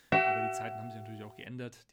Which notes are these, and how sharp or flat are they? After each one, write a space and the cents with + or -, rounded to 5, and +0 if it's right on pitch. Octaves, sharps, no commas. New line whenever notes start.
F#4 +40 E5 +30 G5 -45